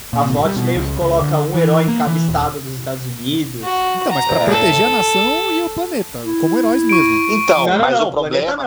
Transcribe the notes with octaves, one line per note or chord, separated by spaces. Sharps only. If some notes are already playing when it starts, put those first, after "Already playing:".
A#2
G#1
G3
B2
C#2
C#2
D3
E3
A#3
E3
D#1
F#4
A#5
A4
E4
C#6 D7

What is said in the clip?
A VOT meio que coloca um herói em cada estado dos Estados Unidos. Então, mas pra É. proteger a nação e o planeta, como heróis mesmo. Então, Não, mas não, o problema, não.